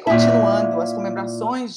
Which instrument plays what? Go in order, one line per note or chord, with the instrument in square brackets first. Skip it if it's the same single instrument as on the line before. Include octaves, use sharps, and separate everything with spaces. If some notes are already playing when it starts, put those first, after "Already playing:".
[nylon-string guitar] A#2 E4